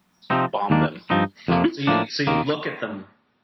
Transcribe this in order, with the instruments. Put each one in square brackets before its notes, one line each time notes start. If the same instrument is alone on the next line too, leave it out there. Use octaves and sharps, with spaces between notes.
[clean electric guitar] C3 F3 C4 D#4
D#2 D#3 A#3 D4
G2 F3 C4 D#4
F2 C3 F3 A#3
A2 F3 A#3 D4
D#2 D#3 A#3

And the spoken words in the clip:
bomb them. so you so you look at them,